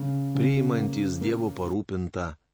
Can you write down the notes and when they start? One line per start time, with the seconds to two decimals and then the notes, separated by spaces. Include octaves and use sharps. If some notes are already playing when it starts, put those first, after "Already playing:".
Already playing: C#3
0.35 C#3
0.78 A#3
1.21 A#3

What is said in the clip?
priimantys Dievo parūpintą